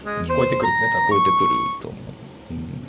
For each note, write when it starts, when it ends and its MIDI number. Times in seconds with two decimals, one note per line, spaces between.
0.04 0.21 56
0.30 0.60 72
0.63 1.08 82
1.12 1.77 85